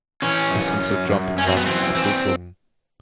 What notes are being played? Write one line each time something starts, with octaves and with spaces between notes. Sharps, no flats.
E3 C#4
F#2
F#2
F#2
F#2 C#4
C4
B3
E3 C4
E3 C4